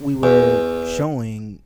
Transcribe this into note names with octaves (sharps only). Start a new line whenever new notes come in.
E2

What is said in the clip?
we were showing,